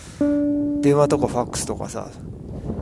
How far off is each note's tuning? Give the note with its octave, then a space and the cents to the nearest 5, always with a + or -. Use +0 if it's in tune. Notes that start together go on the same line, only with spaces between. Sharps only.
D4 -20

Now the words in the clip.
電話とかファックスとかさ。